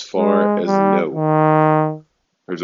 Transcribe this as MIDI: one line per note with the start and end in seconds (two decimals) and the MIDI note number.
0.18 0.60 56
0.66 0.99 55
1.14 1.95 51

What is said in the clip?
far as No. There's